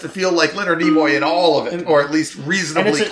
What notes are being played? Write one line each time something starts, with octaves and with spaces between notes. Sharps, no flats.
D#4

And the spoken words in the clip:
to feel like Leonard Nimoy in all of it, or at least reasonably it's a,